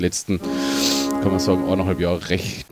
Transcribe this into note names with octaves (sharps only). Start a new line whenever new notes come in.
C#2 G#3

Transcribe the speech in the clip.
letzten, kann man sagen, eineinhalb Jahre recht